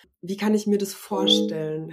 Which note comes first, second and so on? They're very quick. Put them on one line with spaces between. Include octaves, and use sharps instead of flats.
B4 D#4 G#3 A4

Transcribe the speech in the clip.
wie kann ich mir das vorstellen?